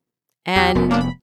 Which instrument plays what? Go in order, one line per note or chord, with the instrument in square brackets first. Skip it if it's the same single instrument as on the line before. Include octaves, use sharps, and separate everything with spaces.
[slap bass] E2 [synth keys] G4
[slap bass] F1 B3 [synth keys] F#2
[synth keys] F#3 A#3 D4
B5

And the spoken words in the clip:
And,